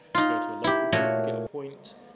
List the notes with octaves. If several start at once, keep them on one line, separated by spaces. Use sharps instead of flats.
D#4 F4
E4 G4
A#2 A3 F#4 C#5